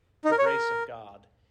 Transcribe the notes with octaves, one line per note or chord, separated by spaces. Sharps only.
D#4
A#4
C#5
A#4